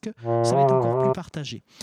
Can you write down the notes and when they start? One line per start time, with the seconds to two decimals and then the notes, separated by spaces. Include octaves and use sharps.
0.20 A#2
0.55 C#3
0.68 C3
0.83 A#2
0.96 C3